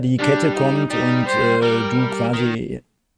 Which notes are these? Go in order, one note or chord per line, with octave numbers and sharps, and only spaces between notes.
G3 D4
D#4
G3 D#4
C5
G3 A#4
D#3